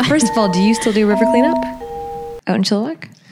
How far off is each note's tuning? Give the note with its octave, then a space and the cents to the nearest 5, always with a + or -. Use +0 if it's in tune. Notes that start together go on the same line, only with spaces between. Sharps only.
A#4 +0 A5 +10
B3 +35 E5 +0 A#5 +0
A#4 +10 G5 +40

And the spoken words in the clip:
First of all, do you still do river cleanup out in Chilliwack?